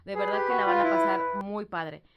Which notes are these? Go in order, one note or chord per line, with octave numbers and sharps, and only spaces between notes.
G#4 B4
G4
F#4
F4
E4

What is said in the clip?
de verdad que la van a pasar muy padre.